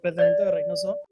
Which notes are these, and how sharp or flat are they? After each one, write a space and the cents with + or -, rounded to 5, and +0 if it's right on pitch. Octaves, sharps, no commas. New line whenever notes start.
D5 -10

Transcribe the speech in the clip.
planteamiento de Reynoso